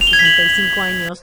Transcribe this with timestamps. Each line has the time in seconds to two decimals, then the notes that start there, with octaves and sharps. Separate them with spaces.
0.01 F7
0.07 G7
0.13 G#6
0.19 B6
0.25 F#7